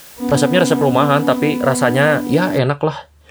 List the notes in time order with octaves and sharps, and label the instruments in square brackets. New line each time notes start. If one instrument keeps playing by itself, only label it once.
[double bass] B3 [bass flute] C#4
[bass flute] D4
C#4
[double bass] B3
[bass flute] D4
C#4
D4